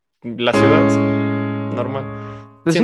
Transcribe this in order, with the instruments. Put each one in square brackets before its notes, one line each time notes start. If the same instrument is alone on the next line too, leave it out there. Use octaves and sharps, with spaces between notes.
[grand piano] A2 G#3 C#4